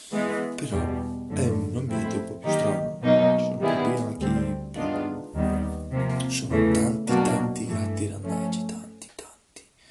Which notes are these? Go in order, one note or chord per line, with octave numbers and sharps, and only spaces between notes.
E3 G#3 B3
E2 B2 G3
F#2 D3 F3 A3
F3 A3 C4 E4
D#3 F#3 A#3 D#4 G4
B2 F#3 A#3 D#4
D#3 G3 B3 E4 G#4
D2 D3 G3 C4
D#3 G#3 B3 D4 F4
D#2 D#3 G3 B3
C3 F3 A#3
E2 C#3 E3 A3
B2 F#3 A#3 D4 F#4
G2 E3 A3
F3 A3 C#4